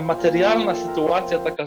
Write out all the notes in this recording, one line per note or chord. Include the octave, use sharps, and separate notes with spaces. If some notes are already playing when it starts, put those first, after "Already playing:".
Already playing: F3 G4
A#2
A#4
F3
C3
C3 A4
F3 A#4
C3
C3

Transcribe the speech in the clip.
materialna sytuacja, taka,